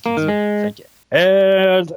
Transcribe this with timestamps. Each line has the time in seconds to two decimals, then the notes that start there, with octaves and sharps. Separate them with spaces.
0.06 A#3
0.17 D#3
0.28 G#3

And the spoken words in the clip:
qu'il dit. Fait que, euh,